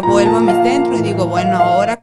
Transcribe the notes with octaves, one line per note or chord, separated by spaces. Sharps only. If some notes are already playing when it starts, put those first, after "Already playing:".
A#2 F3 A#5
A5
F5
A2 E3
F5
F5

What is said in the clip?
vuelvo a mi centro y digo, bueno, ahora